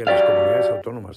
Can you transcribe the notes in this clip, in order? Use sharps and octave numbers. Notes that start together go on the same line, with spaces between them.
F#4 G4 A#4 D5 F5